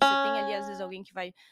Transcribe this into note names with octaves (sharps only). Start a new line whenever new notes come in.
C#4